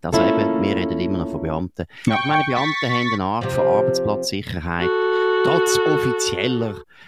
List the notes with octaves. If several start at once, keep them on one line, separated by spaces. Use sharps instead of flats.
A3 A#3 C#4 E4 F4 A4
G5 C#6
C#6 A6 B6
C3 F3
F#4 A4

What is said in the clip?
Also eben, wir reden immer noch von Beamten. Ja. Ich meine, Beamte haben eine Art von Arbeitsplatzsicherheit, trotz offizieller